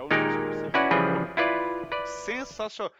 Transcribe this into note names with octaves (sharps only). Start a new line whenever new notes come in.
A#2 D#3 G#3 D#4 G4 A#4
C#4 E4 F#4 B4 D5 F#5
C#3 E3 F3 G3 G#4 B4
E4 F4 B4 D5
B4 D5